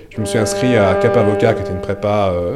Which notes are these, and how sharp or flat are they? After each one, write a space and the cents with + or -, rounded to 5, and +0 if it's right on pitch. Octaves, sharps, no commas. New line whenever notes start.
G3 +30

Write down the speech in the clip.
Je me suis inscrit à Cap Avocat, qui était une prépa